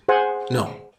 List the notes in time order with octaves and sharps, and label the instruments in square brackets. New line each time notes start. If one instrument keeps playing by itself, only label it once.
[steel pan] G#4 C5 F#5 G#5